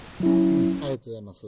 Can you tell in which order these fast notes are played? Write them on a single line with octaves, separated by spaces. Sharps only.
F#3 E4 C#4